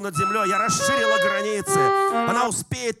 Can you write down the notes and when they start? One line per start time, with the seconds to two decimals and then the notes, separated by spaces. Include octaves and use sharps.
0.17 E6
0.80 C#5
1.68 G4
2.13 A#3